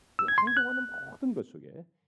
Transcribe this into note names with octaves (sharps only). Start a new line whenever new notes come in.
E6
G#6
C6
G#6
F#6